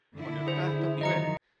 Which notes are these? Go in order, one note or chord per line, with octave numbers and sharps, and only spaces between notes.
D3 E4
G#4 C5
D#3 F3 F#3 D#5 A#5 C#7